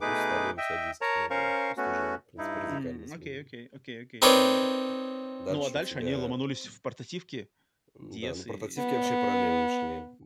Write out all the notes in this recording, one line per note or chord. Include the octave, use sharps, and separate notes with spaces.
B2 A3 D#4 G#4 B4 D6
D#5 E5 G5
A#4 C#5 A5 A#5
C#4 A#4 C5 F5 C#6
A3 B3 C#4 F#4
G2 D#4 E4
C4 D#4 A#4 B4 C#5 D5
B3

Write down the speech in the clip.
тут стали у тебя диски, как бы. То есть тоже, в принципе, радикально. Окей, окей, окей, окей. Ну, а дальше тебя... они ломанулись в портативки DS. Да, ну, портативки и... вообще параллельным шли.